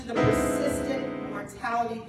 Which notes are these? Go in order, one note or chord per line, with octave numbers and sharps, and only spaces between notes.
D3 G#3 B3 C4 D#4 E4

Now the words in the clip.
the persistent mortality